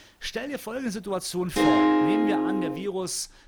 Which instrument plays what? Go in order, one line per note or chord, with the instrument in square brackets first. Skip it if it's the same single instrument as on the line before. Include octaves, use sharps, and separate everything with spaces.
[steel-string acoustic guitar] C4 D#4 F4 G#4 A#4 C5